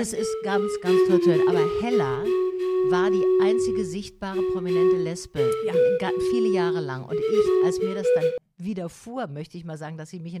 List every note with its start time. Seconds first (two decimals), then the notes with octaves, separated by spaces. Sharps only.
0.16 A4
0.51 G#4
0.86 F#4
1.09 F4
1.21 F4
1.32 F#4
1.51 A4
1.56 G#4
1.90 G#4
2.25 F#4
2.59 F#4
4.33 F#4
4.67 F#4
5.37 A4
5.72 B4
6.06 F#4
7.10 G#4
7.21 A4
7.33 G#4
7.45 F#4
7.80 A4
8.03 B4
8.20 B4